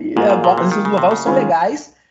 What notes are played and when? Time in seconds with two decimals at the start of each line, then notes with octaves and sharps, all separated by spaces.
0.16 G#2 F#3 A#3 F4 G#4
0.30 G#2
0.44 A#2
0.58 C3
0.72 D#3
0.85 C#3
0.98 C3
1.11 C#3
1.26 D#3 G#3 C#4 F4 G#4